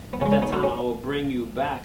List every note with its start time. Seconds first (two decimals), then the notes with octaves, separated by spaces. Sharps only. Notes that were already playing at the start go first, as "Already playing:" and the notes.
0.13 B3
0.21 C#3 G#3 C#4
0.32 C#4
0.42 B3 D#4
0.53 D#4 F#4
0.63 C#4